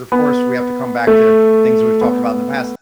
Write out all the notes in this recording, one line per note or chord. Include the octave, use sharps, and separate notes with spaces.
B3
A3
B3